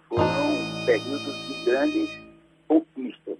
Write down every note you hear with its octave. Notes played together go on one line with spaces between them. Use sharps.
A1 D4 D#4 C5 D#5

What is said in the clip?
foi um período de grandes conquistas